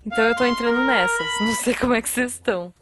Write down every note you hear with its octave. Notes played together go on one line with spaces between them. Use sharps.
F5
C6
A#4
B5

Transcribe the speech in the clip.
Então eu tô entrando nessas. Não sei como é que vocês estão.